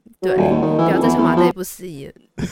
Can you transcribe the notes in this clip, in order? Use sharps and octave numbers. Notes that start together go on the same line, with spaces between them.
F#3
D#1
D#2
D#3
E3
F2
E2
E2
F3